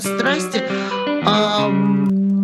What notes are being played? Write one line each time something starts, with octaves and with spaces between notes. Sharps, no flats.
G3
F#3
C4
G3
B4
D4
E2
G#3
C#3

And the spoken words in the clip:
страсти, а